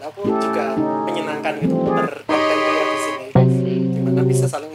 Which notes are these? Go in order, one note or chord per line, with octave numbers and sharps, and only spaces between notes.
A3 C#4 E4 G4 A4
C#3 C#4 D#4
E3 F3 G3 A3 C4
G#4 D5
D#4 G4 G#4 C#5 D#5 B5 C6
C3 F#3